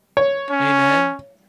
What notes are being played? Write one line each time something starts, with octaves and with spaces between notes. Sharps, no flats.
C#5
C#4